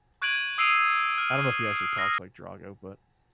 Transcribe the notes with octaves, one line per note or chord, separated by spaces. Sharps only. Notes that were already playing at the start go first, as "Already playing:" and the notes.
C#6 F#6 G#6 D7 D#7 F#7
D#6 E6 C7 D7 D#7 F7
F6
D#6 F6 A#6